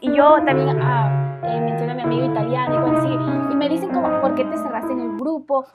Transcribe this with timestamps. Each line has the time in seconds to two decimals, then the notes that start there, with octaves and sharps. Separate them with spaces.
0.07 D4
0.18 D#4
0.29 E4
0.39 F4
0.50 D3 F#4
0.76 C3
0.81 C#3
1.43 D#3 F4
2.04 D3 E4
2.14 C#3
2.24 D3
2.36 C#3
2.67 D3 D#4
2.72 C3
2.76 C#3 E4
2.87 C3 D#4
3.27 C#4
3.59 F3
3.89 F#3 C4
4.00 F#3
4.05 D#4
4.21 G3
4.31 A3
4.41 G#3
4.52 A3
4.83 E4